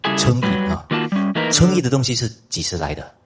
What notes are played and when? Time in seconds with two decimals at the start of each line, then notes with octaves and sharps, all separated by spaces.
0.05 C#3 G3 E4 G#4 A4 G#5
0.43 F#3 G3 B4
0.91 D#3 A#3 F4 F#4 A5
1.12 G3 C#4
1.35 E3 A3 A#3 D#4 A#4 B4
1.53 D3